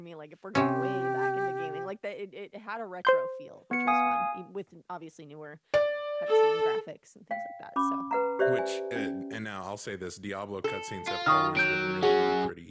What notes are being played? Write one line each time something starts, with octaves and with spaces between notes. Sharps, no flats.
C3 C#4 G4
C5 C6 G6
B3 C#7
F5 G#5 D#6
D5
A4
F5 G5
C#4 B5 D6
B4 F#5 A#5
G4 C5 D5 E5
G#5
C#4
A4
F4
D#3 C#6 D#6 F6
F#3 G6 D7
F#3 C#4 F#4 G#4